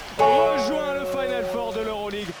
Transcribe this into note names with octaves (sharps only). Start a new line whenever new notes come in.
F#3 A4 G#5 C#6